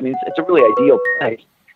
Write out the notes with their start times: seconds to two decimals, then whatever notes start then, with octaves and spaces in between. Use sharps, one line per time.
0.14 F#5
0.31 C#5
0.59 C#6
0.77 B4
1.05 A#6